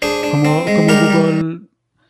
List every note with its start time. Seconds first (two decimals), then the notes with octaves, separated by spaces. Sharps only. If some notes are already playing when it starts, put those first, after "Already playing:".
0.02 D4 G#4 C5
0.23 D4
0.45 C4
0.67 G#3
0.88 G3 G4 A#4
1.10 G3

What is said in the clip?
Como, como Google